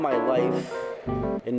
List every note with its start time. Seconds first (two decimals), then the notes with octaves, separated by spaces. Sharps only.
0.11 D4 E4 F4 A4 C#5 E5
0.36 D#3 F#3 B3 C#4 F#4
0.71 A#4 C5
1.06 G1 B2 A3 G4
1.23 G3 A3 C4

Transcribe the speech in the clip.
my life in